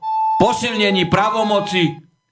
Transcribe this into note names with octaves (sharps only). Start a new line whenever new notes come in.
A5
B4
G#5
C6
G#5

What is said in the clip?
posilnení pravomoci